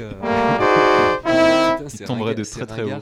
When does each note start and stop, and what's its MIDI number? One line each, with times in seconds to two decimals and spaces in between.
0.22 0.55 55
0.22 0.55 57
0.22 0.55 58
0.59 1.14 63
0.59 1.14 66
0.59 1.14 68
0.59 1.14 72
0.59 1.14 74
1.26 1.73 51
1.26 1.73 60
1.26 1.73 64